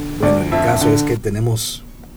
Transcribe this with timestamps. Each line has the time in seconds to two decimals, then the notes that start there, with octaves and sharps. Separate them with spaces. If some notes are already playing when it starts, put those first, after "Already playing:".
Already playing: D3
0.23 D2 D5
0.51 F2 E5
0.81 D3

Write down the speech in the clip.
Bueno, el caso es que tenemos